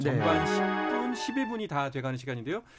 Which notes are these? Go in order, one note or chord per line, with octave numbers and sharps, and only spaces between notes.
G3 D#4 F#4 G#4 F#5 G#6
A5